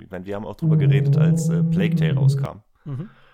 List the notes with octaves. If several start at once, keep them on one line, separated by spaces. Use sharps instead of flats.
E3
D#3
C#3
C#3
D#3
E3
F#3
E3
D#3
C3
C#3